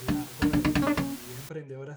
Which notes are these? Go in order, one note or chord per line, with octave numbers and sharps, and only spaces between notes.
D4
D4
D4
D#4
D4
C#4
D4
C#4